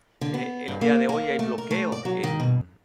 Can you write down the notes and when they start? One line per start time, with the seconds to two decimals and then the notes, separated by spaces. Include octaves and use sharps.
0.21 D3
0.34 B3
0.68 G2
0.81 A#3
1.09 A#3
1.39 A3
1.58 A#4
1.71 A3
1.92 D5
2.05 F#3
2.23 D#3
2.40 B2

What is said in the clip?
Eh, el día de hoy hay bloqueo en,